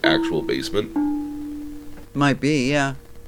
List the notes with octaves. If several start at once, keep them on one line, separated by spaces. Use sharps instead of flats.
E4
D4